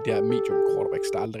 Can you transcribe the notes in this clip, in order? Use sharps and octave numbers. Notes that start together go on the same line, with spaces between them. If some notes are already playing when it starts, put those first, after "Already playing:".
Already playing: A4
G4
A4
G4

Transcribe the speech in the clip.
der medium quarterbacks, der er aldrig